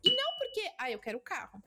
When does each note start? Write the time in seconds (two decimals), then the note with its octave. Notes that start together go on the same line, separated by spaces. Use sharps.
0.06 F#7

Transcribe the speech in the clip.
E não porque, ah, eu quero carro.